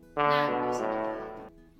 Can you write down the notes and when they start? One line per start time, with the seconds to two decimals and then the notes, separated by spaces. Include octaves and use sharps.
0.17 D3
0.48 B2
0.79 A2